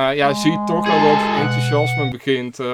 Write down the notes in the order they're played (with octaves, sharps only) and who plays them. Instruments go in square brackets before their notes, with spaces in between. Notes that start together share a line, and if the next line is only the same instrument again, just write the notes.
[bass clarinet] G#3
[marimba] C#4 [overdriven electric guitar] G#4 A4
[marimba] B2 [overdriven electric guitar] F#5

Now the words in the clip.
ja, zie je toch al dat het enthousiasme begint